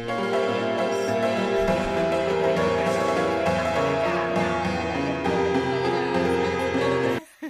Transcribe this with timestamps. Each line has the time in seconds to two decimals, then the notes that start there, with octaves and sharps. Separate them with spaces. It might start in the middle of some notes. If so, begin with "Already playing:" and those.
Already playing: A#2
0.08 C#5 F5
0.18 G3
0.23 F5
0.33 C5 E5
0.48 A#2
0.78 G3 C5 E5
1.08 A#2
1.23 C5 E5
1.37 G3
1.67 E2 C5 E5
1.97 E3
2.12 C5 E5
2.27 G3 A#4
2.44 C5
2.57 E2 A#4 C#5
2.86 E2 C5 E5
3.00 C#5
3.08 E5
3.17 E3 C#5 F5
3.46 E2 C5 E5
3.65 E5
3.75 C#3 A#4 C#5
4.06 F3
4.36 E2
4.65 E2
4.95 C#3
5.24 F2 G4 A#4
5.54 C3 G4
5.84 F3 G#4
6.14 F2 C5
6.25 A#4
6.36 G#4
6.44 F2
6.59 G#4 C5
6.74 C3
6.81 A#4 C#5
7.03 A#2 C5